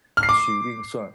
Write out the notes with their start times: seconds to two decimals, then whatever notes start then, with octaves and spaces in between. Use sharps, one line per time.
0.17 F6
0.23 C7
0.29 D6